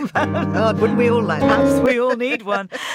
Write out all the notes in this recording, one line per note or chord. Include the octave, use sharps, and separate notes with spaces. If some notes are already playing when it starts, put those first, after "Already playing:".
G2 D#3
G#2 D#3
F2 D#3 C#4